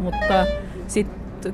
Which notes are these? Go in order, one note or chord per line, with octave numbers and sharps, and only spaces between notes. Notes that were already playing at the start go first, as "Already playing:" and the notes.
G#5
D#5
D5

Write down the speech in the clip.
Mutta sitten